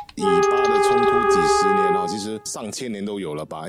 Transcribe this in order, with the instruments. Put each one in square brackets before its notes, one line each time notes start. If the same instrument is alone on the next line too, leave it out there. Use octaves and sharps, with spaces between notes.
[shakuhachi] G4 [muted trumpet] G#4